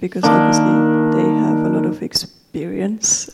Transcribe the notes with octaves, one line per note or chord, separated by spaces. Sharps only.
D#3 A#3 D4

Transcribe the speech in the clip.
Because obviously they have a lot of experience.